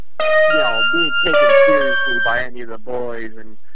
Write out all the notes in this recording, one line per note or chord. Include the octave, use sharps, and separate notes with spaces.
D#5
F6
D5
C#5
G6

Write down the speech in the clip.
you know, being taken seriously by any of the boys and,